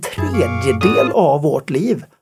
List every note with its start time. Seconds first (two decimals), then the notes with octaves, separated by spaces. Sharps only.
0.18 F#2 E4 G#4 A5
0.34 F5 C#6 D6
0.81 A2 C#4 F#4 D5 D#6
0.97 F4 A5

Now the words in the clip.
tredjedel av vårt liv